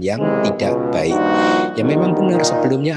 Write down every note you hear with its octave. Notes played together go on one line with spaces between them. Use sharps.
B1 C3 D#3 E3 G#3
C#2 B2
G2 A#2 D#3 F3 D#4 F#4
A#1 E2 G2 B2 D#3
A#2 D#3 D#4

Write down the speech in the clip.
yang tidak baik. Ya memang benar sebelumnya